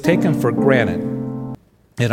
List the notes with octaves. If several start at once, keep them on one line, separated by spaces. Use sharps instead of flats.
D#4
C3 D#3 G3 A#3 D4
A3 C4
C3